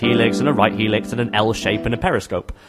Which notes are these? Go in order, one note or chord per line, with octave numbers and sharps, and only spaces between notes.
A2 G3 B3 D4
E3 B3 E4